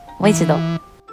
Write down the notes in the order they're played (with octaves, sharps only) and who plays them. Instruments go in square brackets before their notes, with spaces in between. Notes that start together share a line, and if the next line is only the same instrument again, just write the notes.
[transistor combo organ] E3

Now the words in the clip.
もう一度